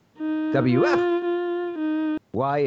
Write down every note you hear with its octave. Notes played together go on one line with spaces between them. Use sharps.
D#4
F4
F4
D#4